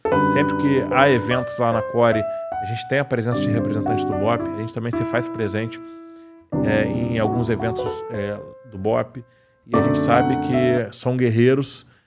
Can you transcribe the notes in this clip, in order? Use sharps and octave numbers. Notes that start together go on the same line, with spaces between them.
A4
F#2 D3 G3 B4
B4
D5
C5
E5
F#5
G2 D3 G3 C4 D5
C5
F#4
D4
E4
E4
E2 C3 E3 G3 D4
F#4
E4
F#4
B4
A4
C5
F#2 D3 A3 C4 D5
F#5
E5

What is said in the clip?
Sempre que há eventos lá na Core, a gente tem a presença de representantes do BOP, a gente também se faz presente é, em alguns eventos é, do BOP e a gente sabe que são guerreiros